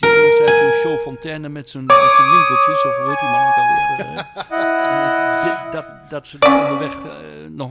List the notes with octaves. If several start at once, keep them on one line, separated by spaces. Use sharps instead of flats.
A#4
G#5
C#5 D6 D#6
G#5
E4 D#5 F#5
C#4 D5